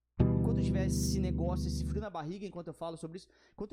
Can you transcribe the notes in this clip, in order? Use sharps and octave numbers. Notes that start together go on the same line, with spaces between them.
D2 B2 E3 G3